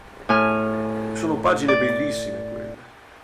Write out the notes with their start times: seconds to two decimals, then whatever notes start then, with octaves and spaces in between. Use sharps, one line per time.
0.29 A2 G#5 F6
1.68 D5